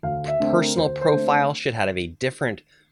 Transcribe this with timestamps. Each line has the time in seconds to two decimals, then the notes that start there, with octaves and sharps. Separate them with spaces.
0.03 D2 F5
0.28 E5
0.40 D3 A3 C4
0.52 A#4
0.76 D2 C5
1.01 C5
1.13 D3 A3 C4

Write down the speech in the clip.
personal profile should have a different